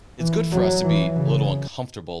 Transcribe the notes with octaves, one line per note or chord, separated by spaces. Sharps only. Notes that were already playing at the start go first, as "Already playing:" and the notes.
E3
F#3
E3
C#3